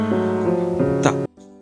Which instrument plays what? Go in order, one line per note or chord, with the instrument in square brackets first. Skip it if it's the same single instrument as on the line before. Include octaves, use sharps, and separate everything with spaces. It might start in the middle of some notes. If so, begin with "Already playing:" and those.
Already playing: [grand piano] G#2 A3
F#3
F3
C#3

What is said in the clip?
Tá.